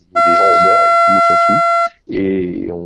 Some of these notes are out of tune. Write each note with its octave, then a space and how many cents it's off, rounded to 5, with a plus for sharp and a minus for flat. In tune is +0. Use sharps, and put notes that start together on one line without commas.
F5 -45